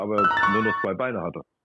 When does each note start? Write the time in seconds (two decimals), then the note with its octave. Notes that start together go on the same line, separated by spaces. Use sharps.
0.18 E6
0.24 F#6
0.31 A#5
0.37 A6
0.43 C#6